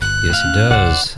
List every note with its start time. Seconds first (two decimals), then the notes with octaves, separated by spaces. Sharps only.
0.02 G1 F#6
0.30 A2 F5
0.45 C#4
0.71 C2 C5 D5 F#5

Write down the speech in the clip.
Yes, he does.